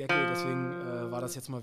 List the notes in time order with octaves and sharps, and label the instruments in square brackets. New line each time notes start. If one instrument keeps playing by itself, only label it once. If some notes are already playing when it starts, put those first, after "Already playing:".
[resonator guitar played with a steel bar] F3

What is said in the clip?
Ecke, deswegen äh, war das jetzt mal